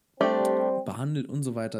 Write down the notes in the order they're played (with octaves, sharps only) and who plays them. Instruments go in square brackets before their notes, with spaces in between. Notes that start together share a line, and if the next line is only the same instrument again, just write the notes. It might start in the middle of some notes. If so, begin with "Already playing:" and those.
[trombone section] G3 C4 [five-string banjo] A3 D4 G4